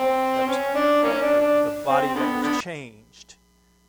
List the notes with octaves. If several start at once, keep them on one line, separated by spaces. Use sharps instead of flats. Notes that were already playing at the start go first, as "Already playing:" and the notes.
Already playing: C4
C#4
D4
A#3 C#4
D4
D4
C4
C4
D3 B3
D3 B3